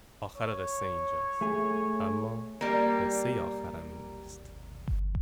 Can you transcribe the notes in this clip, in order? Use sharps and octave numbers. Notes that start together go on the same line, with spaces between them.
C#5
A3 G#4
G3 A#3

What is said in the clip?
آخر قصه اینجاست. اما قصه آخرم این نیست.